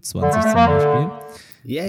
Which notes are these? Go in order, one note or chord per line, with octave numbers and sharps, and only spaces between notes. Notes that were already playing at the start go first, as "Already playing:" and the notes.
D3
A3
A3
A#3
D3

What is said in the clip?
20 zum Beispiel. Yay.